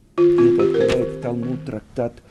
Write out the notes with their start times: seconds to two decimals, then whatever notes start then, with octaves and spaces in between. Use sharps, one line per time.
0.18 D#3 F4
0.38 C4 F4
0.59 D#3 G4
0.74 A#4
0.81 C4 C5
1.02 D#3
1.22 C4
1.43 D#3